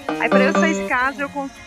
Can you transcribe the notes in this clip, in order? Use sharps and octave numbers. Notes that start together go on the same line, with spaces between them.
D#3
G3
G3